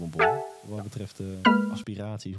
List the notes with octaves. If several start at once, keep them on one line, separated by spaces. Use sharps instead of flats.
G4 A4 E5 F#5 G#5 A5
G#3 A#3 B4 B5 F6